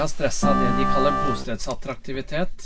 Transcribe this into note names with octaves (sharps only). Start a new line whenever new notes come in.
C2 G4 D5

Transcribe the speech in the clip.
har stressa det de kaller bostedsattraktivitet.